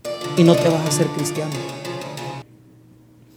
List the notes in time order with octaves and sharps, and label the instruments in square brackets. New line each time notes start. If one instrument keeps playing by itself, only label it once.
[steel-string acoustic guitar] F2 D5
D3 F3
F2 C#5
D5
D3 D#5
F3 D5
F2 D5
D3 F3
F2
D3 F3
D2 C#5
C#3 F3
D2
C#3 F3
D2
C#3 F3